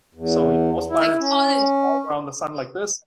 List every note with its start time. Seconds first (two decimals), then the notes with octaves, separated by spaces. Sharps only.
0.15 E2
0.90 E4
1.20 C#4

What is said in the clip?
So, you know, most planets revolve around the sun like this.